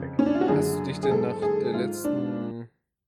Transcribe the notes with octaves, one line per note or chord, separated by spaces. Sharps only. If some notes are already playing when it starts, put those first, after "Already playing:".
Already playing: F2 C#3
C#4
D4
F4
F#4
F#2 D3 G#4
G#4
G#2 A4
G#4
G#2 F4
D4